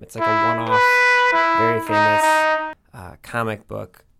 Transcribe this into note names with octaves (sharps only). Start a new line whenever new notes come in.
E4
B4
E4
D#4
D#4